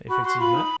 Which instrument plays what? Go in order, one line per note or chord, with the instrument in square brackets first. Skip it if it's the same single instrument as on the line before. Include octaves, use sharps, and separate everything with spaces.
[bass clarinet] F#4 [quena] B5
[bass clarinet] F#4 [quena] C6
[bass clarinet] F4 [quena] B5
[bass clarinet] D#4